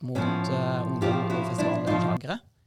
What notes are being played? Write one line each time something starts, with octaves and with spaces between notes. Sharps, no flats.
A2 F3 B3 C#4
A2 F3 F4 G4
E4 F#4
D4 E4
A2 F3 D#4 F4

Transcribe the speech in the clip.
mot uh, ungdom og festivaldeltakere